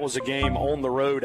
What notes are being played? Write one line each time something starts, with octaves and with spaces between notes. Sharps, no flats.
C5
C2 G2 D4 D5 F5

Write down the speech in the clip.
was a game on the road